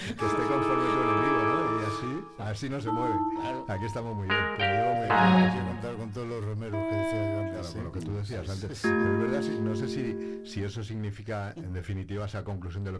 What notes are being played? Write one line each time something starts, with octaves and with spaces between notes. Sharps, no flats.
D#4 E4 G#4 A4 G#5 D6
D#4 E4 A5
A#5
G#3 A#4
G4 A#4 D5 F5 G5
G#2 F#3 G#3 A3 G#5 A#5
E4
A3 F4 G4 G#6